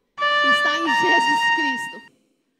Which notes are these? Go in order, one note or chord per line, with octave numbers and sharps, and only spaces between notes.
D5
A#5